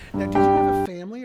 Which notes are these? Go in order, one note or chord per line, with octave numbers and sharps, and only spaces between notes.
G2
G2 G4 G5
G2